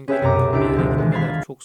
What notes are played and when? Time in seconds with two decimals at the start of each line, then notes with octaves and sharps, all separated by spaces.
0.08 C#4 G#4 B4 C#5 E5 G5
0.21 C2 F#2 B2 A#5 D6
0.53 C#2 D4 E4 G4 D7
0.75 D2 B2 F3 G#3
0.98 D#3 E3 G#3
1.12 F5 B5 G#6 A6 C7